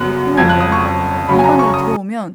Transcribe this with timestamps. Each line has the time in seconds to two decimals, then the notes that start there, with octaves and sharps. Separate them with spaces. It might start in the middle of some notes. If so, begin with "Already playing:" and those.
Already playing: F#2 C#3 F#3 B3 F#6
0.37 F2 C#3 F3 G#6
0.49 F#6
0.60 D#6
0.72 C#6
1.28 F#2 C#3 F#3 C#4 B5
1.39 G#5
1.44 A#5
1.59 C#6
1.74 D#6